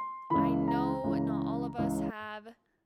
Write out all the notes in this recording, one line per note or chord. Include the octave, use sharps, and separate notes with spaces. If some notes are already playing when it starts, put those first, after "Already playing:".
Already playing: C6
C#2 C#3 E3 B5
A#5
C#2 C#3 E3
C#2 C#3 E3